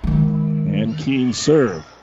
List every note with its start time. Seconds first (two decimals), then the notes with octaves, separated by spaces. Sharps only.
0.04 D#3 G#3